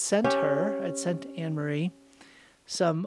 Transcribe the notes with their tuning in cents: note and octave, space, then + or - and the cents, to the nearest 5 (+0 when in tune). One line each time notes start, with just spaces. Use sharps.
C#4 -10 G4 +0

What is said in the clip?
sent her, I had sent Anne Marie some